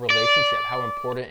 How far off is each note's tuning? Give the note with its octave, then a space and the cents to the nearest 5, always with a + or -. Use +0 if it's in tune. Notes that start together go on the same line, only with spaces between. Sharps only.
D5 -15